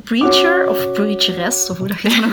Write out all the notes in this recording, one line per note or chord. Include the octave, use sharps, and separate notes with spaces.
C#4 F#4 D6